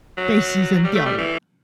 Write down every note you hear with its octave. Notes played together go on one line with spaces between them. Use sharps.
F#3
G3
A3
G3
E3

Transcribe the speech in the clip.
被牺牲掉了